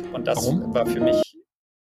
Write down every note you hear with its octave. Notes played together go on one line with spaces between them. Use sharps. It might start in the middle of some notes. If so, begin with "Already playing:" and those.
Already playing: F#3 F4
D#3
D#2
A3
F3 F4
D#4